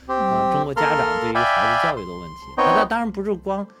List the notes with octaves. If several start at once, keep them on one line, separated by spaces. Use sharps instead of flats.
C4 G4
A#3 A4 A#4 C6 F6
D5 E5 F5 G5 G#5 B5
C6
B3 C4 D#4 C#5 D#5 G5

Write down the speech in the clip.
啊、嗯中国家长对于孩子教育的问题，他他当然不是光